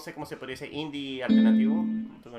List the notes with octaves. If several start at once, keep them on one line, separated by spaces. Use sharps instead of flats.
A3 C4 D4